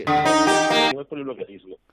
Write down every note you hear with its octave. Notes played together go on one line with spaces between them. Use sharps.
D3
D#4
G4
A#3